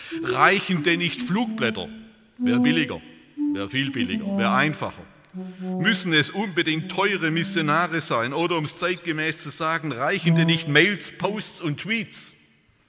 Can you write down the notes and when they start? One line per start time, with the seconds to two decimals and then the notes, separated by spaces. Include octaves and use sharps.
0.11 E4
0.27 F#4
0.43 F#4
0.76 D4
0.93 C#4
1.17 B3
1.41 A3
2.39 B3
3.37 D4
3.86 C#4
3.98 B3
4.11 A3
4.22 G3
5.33 F#3
5.58 F#3
6.72 E3
6.80 F#3
6.97 F#3
7.12 G3
7.28 G3
10.22 E3
11.20 F#3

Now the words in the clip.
reichen denn nicht Flugblätter? Wäre billiger, wäre viel billiger, wäre einfacher. Müssen es unbedingt teure Missionare sein? Oder um es zeitgemäß zu sagen, reichen denn nicht Mails, Posts und Tweets?